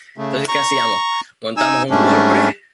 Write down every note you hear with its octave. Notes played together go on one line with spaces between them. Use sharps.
C#3 A3
A#5 C#6
D#4 G#5 E6
G#2 G3 A3 C#4 D4